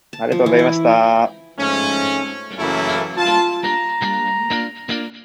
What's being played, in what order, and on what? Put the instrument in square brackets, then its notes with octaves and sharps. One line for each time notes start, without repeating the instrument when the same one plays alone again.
[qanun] A5
F3
E3
E4
[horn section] G#2 F3 A3 C#4
F#2 C#3 E3 A3 A#3 E4
F4 A5
[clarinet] A#5